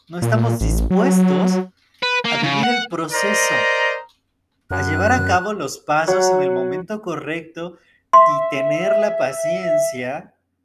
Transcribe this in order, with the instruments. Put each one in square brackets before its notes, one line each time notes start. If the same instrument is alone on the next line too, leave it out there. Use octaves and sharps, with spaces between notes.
[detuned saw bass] A#2
A1
F#3
[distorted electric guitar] B4
A#3
C#3
F#5
[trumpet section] A#4 C5 D5 D#5 A#5
[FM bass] F#2 [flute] F#6
[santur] F#3 F#5
[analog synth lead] E5 [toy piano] C6